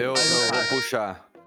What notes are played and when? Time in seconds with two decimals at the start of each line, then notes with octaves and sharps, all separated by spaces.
0.16 A#4
0.52 A#4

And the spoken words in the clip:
Eu, eu vou fácil. puxar.